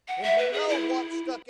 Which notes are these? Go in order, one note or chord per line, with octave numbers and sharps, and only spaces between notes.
F#5
E5
B4
G#4
E4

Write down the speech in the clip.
and do you know what stuck